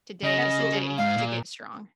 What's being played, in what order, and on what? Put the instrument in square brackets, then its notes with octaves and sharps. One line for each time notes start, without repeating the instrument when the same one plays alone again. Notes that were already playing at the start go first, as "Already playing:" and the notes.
[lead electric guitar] C#3 [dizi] D#5
[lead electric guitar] G#2 [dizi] F5
[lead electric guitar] A#2